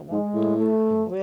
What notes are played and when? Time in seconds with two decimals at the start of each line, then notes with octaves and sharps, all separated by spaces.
0.11 G#2 G#3
0.34 A2
0.56 A3